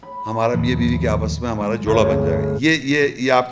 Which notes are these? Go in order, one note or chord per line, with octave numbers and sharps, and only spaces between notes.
B5
D#2 A2 F3
G#3
G1 D2 A2 C#3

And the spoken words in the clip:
ہمارا، یہ بیوی کے آپس میں ہمارا جوڑا بن جائے گا۔ یہ یہ یہ آپ